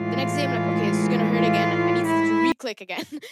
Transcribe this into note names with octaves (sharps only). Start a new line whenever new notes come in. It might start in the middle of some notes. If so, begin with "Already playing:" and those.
Already playing: A2 E3 G#3 F4
F4
E4